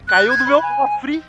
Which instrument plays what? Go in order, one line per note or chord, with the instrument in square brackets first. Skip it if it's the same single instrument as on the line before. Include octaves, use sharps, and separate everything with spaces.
[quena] F#6
G#6
B5
G#5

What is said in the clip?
Caiu no meu cofre.